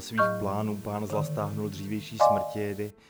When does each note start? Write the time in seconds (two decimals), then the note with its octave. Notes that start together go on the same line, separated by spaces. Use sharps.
0.18 A2 F#3 D#5 C#6 F6 G6
1.10 D3 D#3
2.20 D5 D#5 F5 G#5 C6 D6